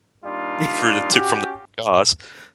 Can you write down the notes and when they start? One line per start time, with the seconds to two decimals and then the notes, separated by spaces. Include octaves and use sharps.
0.25 A#2 G3 D4 D#4 F4
1.13 C#4 F#4 G4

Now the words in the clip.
through the two, from the cars.